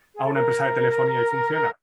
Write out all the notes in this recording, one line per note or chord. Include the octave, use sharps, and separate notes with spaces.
G#4
A4
A#4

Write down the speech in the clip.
a una empresa de telefonía y funciona.